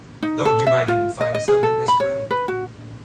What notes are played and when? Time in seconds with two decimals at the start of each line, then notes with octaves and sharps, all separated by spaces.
0.23 D#4
0.45 A4
0.67 E5
0.88 F4
1.21 D#5
1.35 D#5
1.48 G#4
1.63 A4
1.88 B5
2.00 C#5
2.31 B4
2.48 F#4